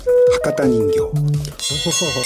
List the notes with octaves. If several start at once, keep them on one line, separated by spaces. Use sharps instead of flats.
B4
D#5
A4
D3